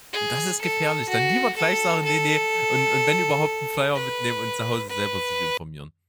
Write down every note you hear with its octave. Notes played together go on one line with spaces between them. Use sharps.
G#4
A4
F#4
A4
A4
B4
B4